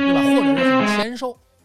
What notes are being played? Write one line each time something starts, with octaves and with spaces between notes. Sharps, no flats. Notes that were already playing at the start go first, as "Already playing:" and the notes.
Already playing: C#4
C4
G#3